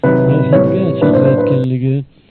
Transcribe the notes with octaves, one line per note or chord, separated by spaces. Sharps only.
C3 D#3 F#3 B4
A2 E3 G3 C4 C#5
A2 F#3 A#3 D4 B4
C5
C5
B4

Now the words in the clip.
tavhidga chaqirayotganligi